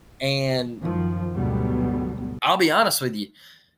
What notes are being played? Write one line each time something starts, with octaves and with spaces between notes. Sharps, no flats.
F#2 D#3 F3
D2 G#2 B2 F#3 G3 B3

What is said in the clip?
And I'll be honest with you,